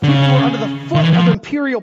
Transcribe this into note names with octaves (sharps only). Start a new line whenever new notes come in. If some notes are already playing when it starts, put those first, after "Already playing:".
D3
C#3
D#3
E3
F3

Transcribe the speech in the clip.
people were under the foot of imperial